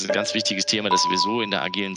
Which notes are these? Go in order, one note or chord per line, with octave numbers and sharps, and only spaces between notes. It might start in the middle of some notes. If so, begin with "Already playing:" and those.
D5
B5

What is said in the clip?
ist ein ganz wichtiges Thema, das wir so in der agilen